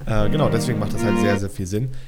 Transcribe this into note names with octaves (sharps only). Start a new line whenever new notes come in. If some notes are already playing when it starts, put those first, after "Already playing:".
D#3 G3 A#3
G3 A#3 F4 A#4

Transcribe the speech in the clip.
Äh, genau, deswegen macht das halt sehr, sehr viel Sinn.